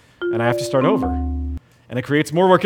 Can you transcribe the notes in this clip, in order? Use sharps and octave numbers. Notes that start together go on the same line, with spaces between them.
F4
D5
C4
D2